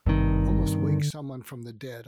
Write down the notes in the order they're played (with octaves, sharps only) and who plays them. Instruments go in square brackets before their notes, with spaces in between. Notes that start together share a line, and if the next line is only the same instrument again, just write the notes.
[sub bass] G#1 [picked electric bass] G2 C3 D#3
[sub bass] D3